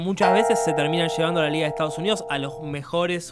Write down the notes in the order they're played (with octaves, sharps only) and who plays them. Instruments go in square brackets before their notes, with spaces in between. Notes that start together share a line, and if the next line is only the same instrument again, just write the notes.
[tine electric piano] A#4 E5 F5 G5 G#5 A#5